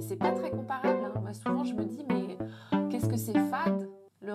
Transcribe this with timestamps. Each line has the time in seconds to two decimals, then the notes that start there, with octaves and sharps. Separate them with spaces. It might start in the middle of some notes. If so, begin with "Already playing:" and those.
Already playing: A2
0.21 G3 B3 F#4 C5
0.53 A2
0.84 G3 B3 F#4 C5
1.15 A2
1.46 F#3 B3
1.78 A2
2.10 F#3 B3
2.40 A2
2.72 G3 D4
3.03 A2
3.35 G3 D4
3.66 G3